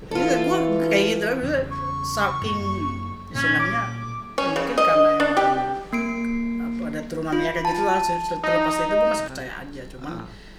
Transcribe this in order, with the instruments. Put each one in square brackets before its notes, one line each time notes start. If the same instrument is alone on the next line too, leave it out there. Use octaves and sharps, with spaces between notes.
[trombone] E3 [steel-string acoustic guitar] F4 A4
[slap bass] E2 C#3
[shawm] C#6
[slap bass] F#2 A#3
[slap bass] A#2 [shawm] C#4
[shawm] D6
[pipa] C#4
C#3
D#5
D4
G4
[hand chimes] A#3 C7 D7
F4
A5
[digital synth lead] D#4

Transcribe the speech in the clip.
gue kayak gitu tapi saking istilahnya mungkin karena emang apa, ada turunannya kayak gitu lah. Terlepas dari itu gue masih percaya aja cuman Ah.